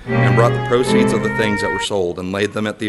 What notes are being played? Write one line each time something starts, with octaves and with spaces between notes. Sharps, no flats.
B2 G3 A#3 C#4 G4
G#4
C3 E3 G#3 A4
A#4